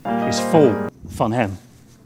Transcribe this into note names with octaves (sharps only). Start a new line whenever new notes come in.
A#2 G3 A#3 F5
D#5
C5
G#2 G3 A#3 A#4
G#4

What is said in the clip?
is vol van Hem.